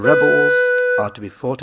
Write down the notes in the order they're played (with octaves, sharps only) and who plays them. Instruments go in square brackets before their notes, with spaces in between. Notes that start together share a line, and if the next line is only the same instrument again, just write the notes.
[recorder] B4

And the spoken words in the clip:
rebels are to be fought